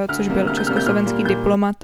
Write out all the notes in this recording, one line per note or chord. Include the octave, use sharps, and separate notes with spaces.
D2 F6
C3 G3 A#3
D2 F6
G6
C3 G3 A#3 F6
G6
A#2 F6
G3 A#3
A#2 G6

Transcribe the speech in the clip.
což byl československý diplomat